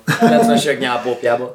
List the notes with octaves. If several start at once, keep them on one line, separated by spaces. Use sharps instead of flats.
A#3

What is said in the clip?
90-es nyálpopjából.